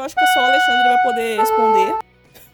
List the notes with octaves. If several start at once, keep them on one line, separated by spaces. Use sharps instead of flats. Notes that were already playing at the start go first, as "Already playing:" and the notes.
F#5
A4